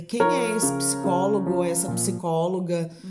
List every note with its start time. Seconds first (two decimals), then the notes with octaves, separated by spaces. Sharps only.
0.20 F3 A#4 C#5
0.63 C#3
1.04 C#3
1.46 F3
1.88 A#2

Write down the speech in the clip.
quem é esse psicólogo ou essa psicóloga,